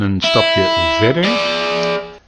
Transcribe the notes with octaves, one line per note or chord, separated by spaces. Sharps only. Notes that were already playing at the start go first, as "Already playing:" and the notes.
E4
G#4 D5